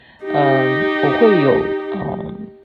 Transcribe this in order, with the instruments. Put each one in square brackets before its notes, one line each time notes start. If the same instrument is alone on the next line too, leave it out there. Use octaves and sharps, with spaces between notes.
[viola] D#4 G4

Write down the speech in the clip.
嗯，我会有嗯，